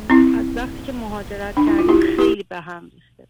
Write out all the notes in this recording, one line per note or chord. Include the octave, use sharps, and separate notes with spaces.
C4 E4
D4
E4
F4
E4 G4
E4 G4